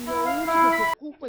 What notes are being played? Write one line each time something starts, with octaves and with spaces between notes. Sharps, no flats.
E4
F5
E4
B5